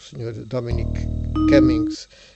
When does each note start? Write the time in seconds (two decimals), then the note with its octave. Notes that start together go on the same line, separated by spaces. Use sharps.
0.71 D#1
1.36 D#4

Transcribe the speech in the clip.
senhor Dominic Cummings,